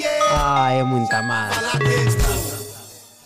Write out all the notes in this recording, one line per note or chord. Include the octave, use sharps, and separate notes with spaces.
D#6
G5
G#6
G#4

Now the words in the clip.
Ah, é muita massa.